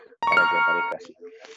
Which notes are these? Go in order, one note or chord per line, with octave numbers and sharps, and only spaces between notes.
A#5 C#6 F6 C#7